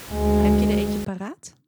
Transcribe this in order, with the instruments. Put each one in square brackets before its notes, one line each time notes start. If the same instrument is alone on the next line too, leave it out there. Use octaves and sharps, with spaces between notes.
[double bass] D2 G#3